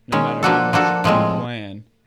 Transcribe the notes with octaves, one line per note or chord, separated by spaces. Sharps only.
D#3 G#3 C#4
F3 A#3 D4 F#4 A4
F3 A#3 D4 F#4 A4
A2 F3 G#3 C4